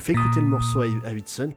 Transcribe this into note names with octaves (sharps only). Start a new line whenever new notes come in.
A#2 D#6